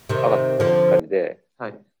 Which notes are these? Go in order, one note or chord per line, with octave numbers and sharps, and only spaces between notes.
C3 D#3
D3 F3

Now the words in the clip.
上がったばっかりで、はい。